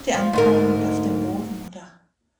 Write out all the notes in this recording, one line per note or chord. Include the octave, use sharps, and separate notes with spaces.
F3
D2 G#2 A#4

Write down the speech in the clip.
dir einen Punkt auf dem Boden oder